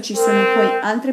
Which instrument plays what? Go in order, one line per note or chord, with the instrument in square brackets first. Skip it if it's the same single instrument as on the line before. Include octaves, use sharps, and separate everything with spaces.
[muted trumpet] C4 [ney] A#4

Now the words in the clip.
ci sono poi altre